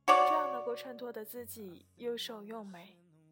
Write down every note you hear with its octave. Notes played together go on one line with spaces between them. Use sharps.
F#4 C#5 D5